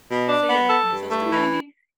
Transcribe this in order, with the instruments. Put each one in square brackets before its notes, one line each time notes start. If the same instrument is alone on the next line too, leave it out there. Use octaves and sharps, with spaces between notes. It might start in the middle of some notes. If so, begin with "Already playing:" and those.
[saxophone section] B2
D4
B3
A4
G2
A3
E3